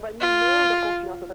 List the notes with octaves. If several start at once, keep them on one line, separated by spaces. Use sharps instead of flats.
F4